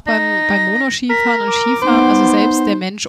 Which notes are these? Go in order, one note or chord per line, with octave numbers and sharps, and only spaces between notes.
D#4 A#6
A#4 B6
D6
B3 D#4 C5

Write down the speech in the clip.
beim, beim Monoskifahren und Skifahren, also selbst der Mensch